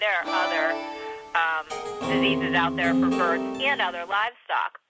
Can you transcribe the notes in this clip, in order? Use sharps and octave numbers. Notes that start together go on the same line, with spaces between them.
D4 E4 D5 E5 G5 D6
A4
G#4 A#4 D#5 F#5 G5
G#4
E2 D#3 C4 C#4 A#4
F2 G#4
G3 A3 D#4 A#4 E5
A5